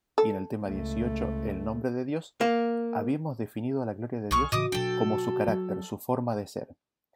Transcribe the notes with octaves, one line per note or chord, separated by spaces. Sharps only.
A4
C#2 A3
A#3
B1 G#4 C#6 F6
A2 C#3 E3 F#4 D#5 D6 D#6
B2 F#3 D4 A4 G5
F#3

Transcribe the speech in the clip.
y en el tema 18, el nombre de Dios, habíamos definido a la gloria de Dios como su carácter, su forma de ser.